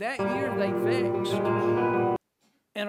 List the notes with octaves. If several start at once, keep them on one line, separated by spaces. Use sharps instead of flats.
G3 A#3
G3
G3
A#2
A#2
G3
G3
A#2 G#3
A#2 A#3
G3
A#2 B3
G3